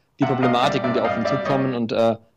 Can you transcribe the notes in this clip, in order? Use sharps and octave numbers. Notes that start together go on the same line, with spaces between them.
C3 E5 F#5
C3 D#5 F5
G3 D5 E5
C3 D5 E5
E5
G3 D#5 F5
G3 D5 E5
G3 C#5 D#5